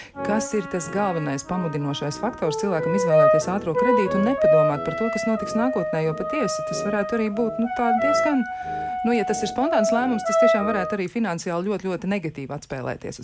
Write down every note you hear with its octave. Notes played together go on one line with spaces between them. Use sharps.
F#2 C#3 E3 A3 C#4
C#4
G#1 F#2 C#3
F#2 C#3 G#3 D#4
D#4
B1 A2 E3 G#3
A4
A1 A2 F#3 A3 B4
D#5
E2 B2 A3
B4
E2 B2 G#3 C#5
D#5
E2 C#3 E3 E5
F#1 E2 B2 A3 D#5
E2 D#3 A3 D#5
D#2 C#3 F#3
D#2 D#3 G#3 E5
F#5
G#1 G#2 D#3 F#3 E5
F#5
D#2 D#3 G#3 F#5
F#1 E2 D#3 A3
E5
F#2 C#3 E3 A3 F#5
E5
D#2 D#3 G#3 D#5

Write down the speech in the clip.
kas ir tas galvenais pamudinošais faktors cilvēkam izvēlēties ātro kredītu un nepadomāt par to, kas notiks nākotnē, jo patiesi tas varētu arī būt nu, diezgan. Nu, ja tas ir spontāns lēmums, tas tiešām varētu arī finansiāli ļoti, ļoti negatīvi atspēlēties